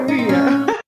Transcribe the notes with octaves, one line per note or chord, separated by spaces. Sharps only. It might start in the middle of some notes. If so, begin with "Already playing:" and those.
D#4
C4
C#4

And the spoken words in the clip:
through here.